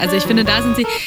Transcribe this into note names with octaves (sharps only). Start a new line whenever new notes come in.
D4 C#5 D5
E3 F#3
G#1 C#5 D#6
A4 A#4